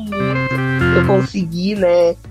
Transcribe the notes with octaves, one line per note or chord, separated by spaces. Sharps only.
D5
C3
C5
C3
G4
F2 F4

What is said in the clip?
muito. Eu consegui, né,